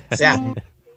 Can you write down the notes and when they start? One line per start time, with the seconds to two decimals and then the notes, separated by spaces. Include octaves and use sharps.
0.23 C4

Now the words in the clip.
O sea,